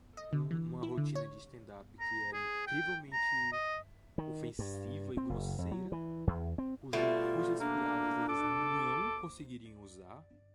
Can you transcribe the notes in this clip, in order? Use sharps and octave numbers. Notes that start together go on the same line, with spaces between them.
D#5
D3
E3
E4
D3
C#5
A#5
G#4
G5
A#5
D#5
D#3
G2
C4
F#1
F2
F#3
E3
E2
C4
B2 G3 A3 F4
A#3 D4
A4 D6